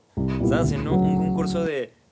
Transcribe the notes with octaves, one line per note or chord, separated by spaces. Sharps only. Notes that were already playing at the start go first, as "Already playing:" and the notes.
C2
A#2 G3 B3 E4
D2
C#3 F#3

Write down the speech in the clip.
estaban haciendo un concurso de